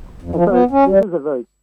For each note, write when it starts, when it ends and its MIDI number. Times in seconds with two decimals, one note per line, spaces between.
0.22 0.31 41
0.35 0.44 53
0.49 0.64 59
0.71 0.84 61
0.88 0.99 55